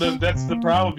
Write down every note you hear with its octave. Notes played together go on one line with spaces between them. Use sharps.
C4
G1
C3
A#3
G2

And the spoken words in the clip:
The, that's the problem.